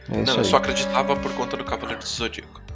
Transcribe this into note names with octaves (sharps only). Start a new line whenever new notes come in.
G3 C#4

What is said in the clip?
É não, eu só acreditava por conta do Cavaleiro do Zodíaco.